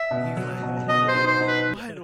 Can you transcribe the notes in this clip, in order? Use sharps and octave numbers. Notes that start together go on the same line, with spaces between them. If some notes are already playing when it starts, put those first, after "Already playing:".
Already playing: E5
B2
F#3
B2
B2 D#5
C5
D#4
C5
D#4
B4